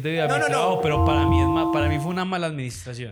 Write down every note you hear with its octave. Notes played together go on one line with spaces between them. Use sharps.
A#4 F5 F#5
E4 F5 A5 C6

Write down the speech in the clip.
debido a No, mi no, no. trabajo, pero para mí, es ma- para mí fue una mala administración.